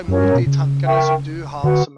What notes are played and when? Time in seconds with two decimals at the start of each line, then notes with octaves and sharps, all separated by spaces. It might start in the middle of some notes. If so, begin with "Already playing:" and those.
0.08 F#2 C#4 G4 A#4 C#5
0.21 G2
0.34 B2
0.46 C#3
0.85 A#4 E5 G5 C#6
1.63 D3 F#4 B4 F#5